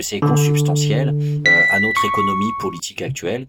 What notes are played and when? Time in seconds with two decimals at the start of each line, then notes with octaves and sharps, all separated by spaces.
0.22 D3
1.46 B6
1.97 C#6